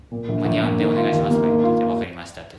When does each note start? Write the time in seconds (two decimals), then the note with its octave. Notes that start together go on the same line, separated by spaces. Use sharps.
0.11 A#2
0.28 A#1
0.45 A#1
0.62 A#3
0.79 D#3
0.96 F4
1.12 D#2
1.30 A#3
1.46 G#2
1.64 F4